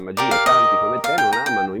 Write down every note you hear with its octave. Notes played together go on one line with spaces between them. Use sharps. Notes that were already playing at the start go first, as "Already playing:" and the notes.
G4 A#4 D5
F5
D#5
F5
G5
A#5
G5